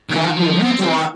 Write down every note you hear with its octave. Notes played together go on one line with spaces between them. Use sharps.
D#3
F3
C4
C4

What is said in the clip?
ka iritowa